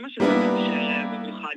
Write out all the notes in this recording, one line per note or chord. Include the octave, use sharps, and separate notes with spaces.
G3 A#3 B3 D4 E4